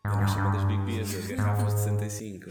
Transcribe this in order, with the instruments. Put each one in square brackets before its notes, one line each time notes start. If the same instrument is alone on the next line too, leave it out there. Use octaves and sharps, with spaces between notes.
[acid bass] G#2
G2
G2
G#2